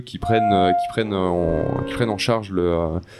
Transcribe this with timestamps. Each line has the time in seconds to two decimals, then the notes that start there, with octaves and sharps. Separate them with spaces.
0.22 F5
0.94 C2
1.34 F#1 G2 F3 C#4 A#4 C5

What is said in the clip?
qui prennent, qui prennent en, qui prennent en charge le,